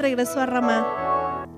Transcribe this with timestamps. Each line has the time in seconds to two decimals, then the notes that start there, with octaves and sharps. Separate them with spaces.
0.23 E4 B4 E5
0.59 B3 D4 A4 C#5 E5
0.97 C#4 F#4 C#5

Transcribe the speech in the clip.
regresó a Ramá.